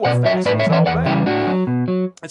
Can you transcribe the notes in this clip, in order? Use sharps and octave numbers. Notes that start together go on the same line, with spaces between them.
B2 D5 F#5
F#3 C#5 E5
A2 B4 D5
C#5 E5
G3
E3 C#5 E5
E2 D5 F#5
C#3 E3 G3 E4 G4
A2 D4 F#4
F#3
B2
F#3